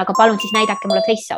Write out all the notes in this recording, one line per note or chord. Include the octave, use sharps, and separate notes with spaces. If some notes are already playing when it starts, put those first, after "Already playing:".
C6
F7
C#6
E5